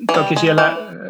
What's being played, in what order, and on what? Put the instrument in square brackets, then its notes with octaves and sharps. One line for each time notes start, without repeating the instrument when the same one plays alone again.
[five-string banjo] E3
G3
G#3
E3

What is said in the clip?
Toki siellä äh,